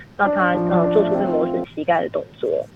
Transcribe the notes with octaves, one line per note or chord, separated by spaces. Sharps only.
D4
D4
F3
D4
D4
A3
C4
F4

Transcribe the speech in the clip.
让他呃做出会磨损膝盖的动作。